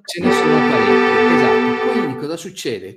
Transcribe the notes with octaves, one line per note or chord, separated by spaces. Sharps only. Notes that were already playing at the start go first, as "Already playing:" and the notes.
B3 G4 A4